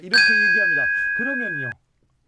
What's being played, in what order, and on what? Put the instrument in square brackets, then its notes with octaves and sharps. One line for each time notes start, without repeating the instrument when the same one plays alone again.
[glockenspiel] G6 G#6 D#7